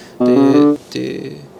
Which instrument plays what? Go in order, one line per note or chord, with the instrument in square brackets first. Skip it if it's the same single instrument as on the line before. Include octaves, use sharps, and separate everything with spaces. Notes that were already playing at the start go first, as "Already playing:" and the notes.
[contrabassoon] B2
C#3
D3